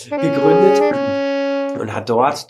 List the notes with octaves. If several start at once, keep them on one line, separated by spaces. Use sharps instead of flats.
D4
C#4
G#4
D4
C#4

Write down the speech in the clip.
gegründet und hat dort